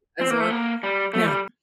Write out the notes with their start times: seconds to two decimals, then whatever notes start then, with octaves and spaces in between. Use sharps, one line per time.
0.21 C4
0.31 A#3
0.40 A3
0.50 A#3
0.83 G3
1.13 A3
1.26 G3